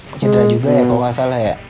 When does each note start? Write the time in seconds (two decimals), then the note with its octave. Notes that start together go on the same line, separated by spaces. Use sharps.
0.22 G#3
0.66 B2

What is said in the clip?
cedera juga ya kalau nggak salah ya.